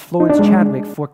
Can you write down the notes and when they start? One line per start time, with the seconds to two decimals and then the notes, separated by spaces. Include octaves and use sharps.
0.20 D#4
0.30 D4
0.39 G#3